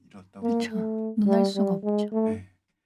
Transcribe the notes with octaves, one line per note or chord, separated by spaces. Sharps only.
A#3
A3
G3
G3
G#3
A3